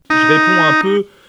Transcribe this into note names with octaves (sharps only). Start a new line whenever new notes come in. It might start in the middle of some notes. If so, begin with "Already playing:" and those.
D#4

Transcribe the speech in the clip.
Je réponds un peu